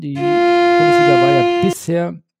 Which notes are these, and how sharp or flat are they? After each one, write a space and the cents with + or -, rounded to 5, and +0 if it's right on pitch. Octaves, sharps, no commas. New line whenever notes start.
F4 -5